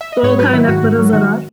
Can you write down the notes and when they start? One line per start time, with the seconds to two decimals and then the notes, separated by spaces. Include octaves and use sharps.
0.01 E5
0.12 D#5
0.23 G#2 C#5
0.39 F#3 B4
0.53 D#3 E4
0.68 G#2 F#4
0.83 G#2
0.99 F#3
1.13 D#3 F#4